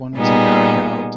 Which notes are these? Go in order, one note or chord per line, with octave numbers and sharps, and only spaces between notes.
A#2 G3 B3 D#4 G#4